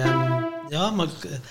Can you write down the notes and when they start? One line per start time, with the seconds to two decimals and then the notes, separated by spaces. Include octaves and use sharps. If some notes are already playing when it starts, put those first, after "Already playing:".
0.05 E4